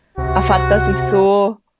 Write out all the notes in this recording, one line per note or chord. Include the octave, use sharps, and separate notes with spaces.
C#2 C3 F#4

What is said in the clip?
ein Vater sich so